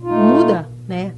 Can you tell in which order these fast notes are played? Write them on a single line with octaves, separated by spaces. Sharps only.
F4 D#4 A3